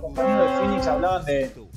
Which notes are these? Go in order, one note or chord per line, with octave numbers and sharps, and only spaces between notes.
C4 C#4 C5